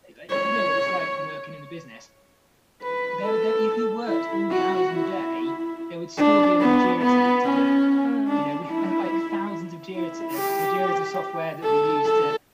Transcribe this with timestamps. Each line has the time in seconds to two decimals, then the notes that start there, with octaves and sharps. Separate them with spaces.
0.30 C#5
2.82 B4
3.24 A4
4.08 E4
4.50 F#4
4.92 E4
6.17 D4
6.60 B3
7.02 B3
7.44 C#4
8.28 D4
8.69 E4
9.95 E4
10.37 G4
11.63 A4
12.05 A4